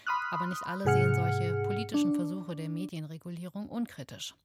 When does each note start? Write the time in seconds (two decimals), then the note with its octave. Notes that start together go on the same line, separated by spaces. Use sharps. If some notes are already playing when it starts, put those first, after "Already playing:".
0.07 B5 C6 D#6 F6 F#6
0.85 G#2 C3 G#4 F#5 F6 C#7
1.94 D4